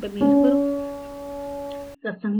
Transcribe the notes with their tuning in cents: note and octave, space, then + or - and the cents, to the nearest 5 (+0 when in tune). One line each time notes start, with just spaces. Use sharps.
C#4 +35